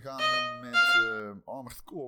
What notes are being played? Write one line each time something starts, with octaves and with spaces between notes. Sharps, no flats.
D#5
F5